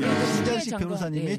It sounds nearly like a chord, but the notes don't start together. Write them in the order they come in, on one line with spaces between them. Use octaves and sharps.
D3 A3 F#4 D#3